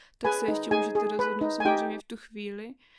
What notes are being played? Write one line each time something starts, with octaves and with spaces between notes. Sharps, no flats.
G#4 B4 G#5
D#4
D#4 G#4 G#5
G#4
B4
D#4
G#5
D#4 G4 G5